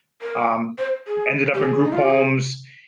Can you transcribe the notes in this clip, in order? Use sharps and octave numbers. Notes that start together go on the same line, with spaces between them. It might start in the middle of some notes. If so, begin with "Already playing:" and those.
A#4
C5
G#4
G4
G#4
D#4
F4
G4
G#4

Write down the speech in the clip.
Um, ended up in group homes,